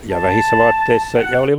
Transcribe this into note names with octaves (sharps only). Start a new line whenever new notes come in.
A5
F#5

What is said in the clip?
ja vähissä vaatteissa ja oli